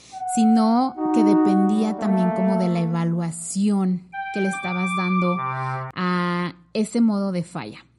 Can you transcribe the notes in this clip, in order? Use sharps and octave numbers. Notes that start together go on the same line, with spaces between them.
F#5
D#4 F#4
G3
A3 A#3
G5
D6
C3